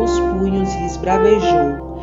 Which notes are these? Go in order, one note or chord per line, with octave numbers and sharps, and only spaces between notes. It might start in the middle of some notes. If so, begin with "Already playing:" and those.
Already playing: B2 G3 D4 F4
G4
A4
F4